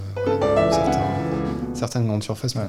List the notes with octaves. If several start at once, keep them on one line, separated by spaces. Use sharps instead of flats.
B4
C#3 A4
C#2 D5
E3 E5
C#2 G#5
C#3 F#5
C#2
E3
C#2
B2
B2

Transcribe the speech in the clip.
voilà, de certains certaines grandes surfaces pour Ouais.